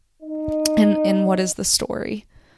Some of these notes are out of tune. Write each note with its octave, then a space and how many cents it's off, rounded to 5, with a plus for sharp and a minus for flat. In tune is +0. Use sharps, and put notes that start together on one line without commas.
D#4 -15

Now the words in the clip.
And and what is the story